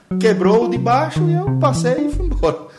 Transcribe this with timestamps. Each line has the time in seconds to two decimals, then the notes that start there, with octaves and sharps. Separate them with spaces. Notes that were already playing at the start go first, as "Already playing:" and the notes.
0.11 F#3
0.45 F#3
0.62 F4
0.76 C3
1.16 D#3
1.47 C3
1.75 E3
1.98 D4
2.13 F#1